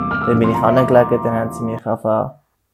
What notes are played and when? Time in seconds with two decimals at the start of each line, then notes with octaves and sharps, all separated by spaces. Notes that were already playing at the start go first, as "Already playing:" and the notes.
Already playing: E2 C3 G3 A#3 D6 E6
0.11 F6
0.22 E6
0.32 E2 C3 F3 A3
0.44 C6
0.54 A#5
0.66 E5
0.76 D6